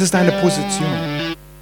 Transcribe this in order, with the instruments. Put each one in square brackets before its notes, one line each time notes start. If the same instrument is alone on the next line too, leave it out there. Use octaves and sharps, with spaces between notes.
[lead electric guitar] G3 [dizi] D5
[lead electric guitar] F#3 [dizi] D5
[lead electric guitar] E3
D3
E3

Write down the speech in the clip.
ist eine Position.